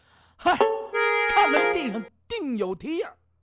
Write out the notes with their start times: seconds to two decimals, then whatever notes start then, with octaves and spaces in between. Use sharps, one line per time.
0.60 A4 C#5
0.94 G#4 A#4
1.56 F3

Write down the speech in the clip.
嗨，看看这地上定有蹄印，